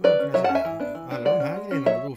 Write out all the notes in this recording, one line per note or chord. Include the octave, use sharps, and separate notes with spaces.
F#3 B4 D5
C#4
F#3 C#5 E5
F#5 A5
C#4
E5 G#5
E3
B3 D4
E3
B3 D4
G#3 D5 F#5
C#4
G#3
C#4
F#3 C#5 E5